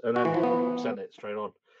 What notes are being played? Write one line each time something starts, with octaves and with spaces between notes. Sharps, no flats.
F#4
E3
F3
B3